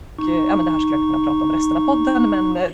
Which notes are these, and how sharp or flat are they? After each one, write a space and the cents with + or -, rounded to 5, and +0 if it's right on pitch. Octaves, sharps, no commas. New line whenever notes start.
D#4 -5 C#6 +0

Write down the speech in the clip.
Och, eh, ja, men det här skulle jag kunna prata om resten av podden men eh,